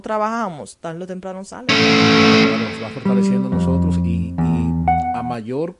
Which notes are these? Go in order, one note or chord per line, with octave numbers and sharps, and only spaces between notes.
A3 C#4
G3
F2
E2
F#5